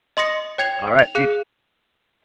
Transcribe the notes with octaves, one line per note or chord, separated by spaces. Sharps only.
D#5 C6 D#6 A#6 C#7
C#5 G5 G#6 C7 F7
F7
G#4 F5 F#6 C#7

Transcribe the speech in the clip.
All right, peace.